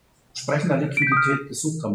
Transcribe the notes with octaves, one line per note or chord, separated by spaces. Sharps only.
D#6 F6 G6 B6 D7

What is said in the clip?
entsprechender Liquidität gesucht haben.